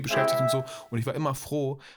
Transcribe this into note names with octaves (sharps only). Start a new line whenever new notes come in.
G#3 C4 E4 G4 E5